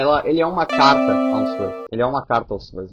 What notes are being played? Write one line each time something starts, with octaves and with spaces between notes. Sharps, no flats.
C4 D5 E5
A#4